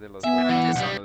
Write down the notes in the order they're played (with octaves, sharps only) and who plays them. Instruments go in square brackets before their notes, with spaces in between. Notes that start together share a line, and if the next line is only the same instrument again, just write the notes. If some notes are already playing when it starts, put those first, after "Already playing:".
[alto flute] B3 [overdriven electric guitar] E5 [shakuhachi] G#5
[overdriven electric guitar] E3 [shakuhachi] F#5
[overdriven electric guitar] B1 G3